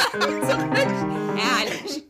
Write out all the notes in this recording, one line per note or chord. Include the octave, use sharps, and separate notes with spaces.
G#3
D#4
C3
D#3
C3
G3
D#3
G#3
G3
D4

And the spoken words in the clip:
Zurück. Herrlich.